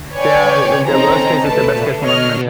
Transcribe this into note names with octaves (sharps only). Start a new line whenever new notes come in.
B4 C#5 D5 G5 G#5
C4 C#4 D#4 A4 A#5
A3 B4 A5
C#5 D#5 F6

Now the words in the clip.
der, der Worst Case ist der Best Case von anderen Menschen.